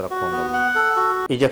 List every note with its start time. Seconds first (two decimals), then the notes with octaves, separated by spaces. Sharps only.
0.11 F#4
0.32 B3
0.53 F#5
0.75 A4
0.96 F#4